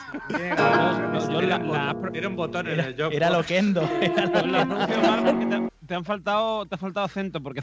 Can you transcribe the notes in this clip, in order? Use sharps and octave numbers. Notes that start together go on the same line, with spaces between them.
G2 A#2 E3 G#3 A#3
E4 F4
C4
F#3 A#3 E4 C#5 D#5 E5